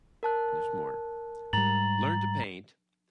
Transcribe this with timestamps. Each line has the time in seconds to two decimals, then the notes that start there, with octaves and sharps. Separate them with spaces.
0.23 A#4 A5 F#6
1.53 G#2 G3 A#5 A6 F#7